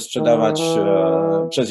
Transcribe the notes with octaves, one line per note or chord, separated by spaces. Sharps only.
D#3
E3